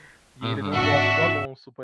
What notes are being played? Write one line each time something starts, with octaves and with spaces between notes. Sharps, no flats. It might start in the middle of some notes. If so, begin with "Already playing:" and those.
G#1 D4 F#4 E5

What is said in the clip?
E uhum. ele não gosta do Alonso.